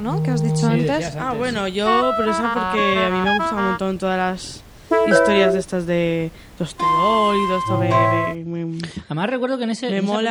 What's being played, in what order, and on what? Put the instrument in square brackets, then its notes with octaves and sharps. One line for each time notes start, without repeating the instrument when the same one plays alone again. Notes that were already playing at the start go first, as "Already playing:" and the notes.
[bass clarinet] D#3
[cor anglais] F#4
E5
E4
A#3
F#3
C#5
A3
F#3
G#5
E4
A#3
[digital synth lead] E4 [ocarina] A4
[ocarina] B4 [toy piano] C#5 E5
[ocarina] G4
[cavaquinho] F4 A#5 [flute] C6
[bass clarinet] A2
[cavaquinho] E4 C5 C#5 [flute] E5